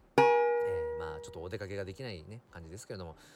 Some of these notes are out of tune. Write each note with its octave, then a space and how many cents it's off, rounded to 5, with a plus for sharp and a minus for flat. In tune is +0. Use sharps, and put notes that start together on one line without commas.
A#4 +40 G#5 +0